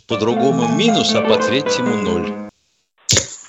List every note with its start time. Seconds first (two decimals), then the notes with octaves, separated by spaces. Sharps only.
0.11 G#2 D5
0.31 A3
0.37 F5
0.50 E3
0.62 G#5
0.69 A3
0.88 G#2 F5
1.09 A3
1.15 D5
1.25 G#2 A4
1.33 B4
1.40 C5
1.47 G#2
1.66 G#2 B4
1.86 G#3
2.05 G#2
2.24 G#2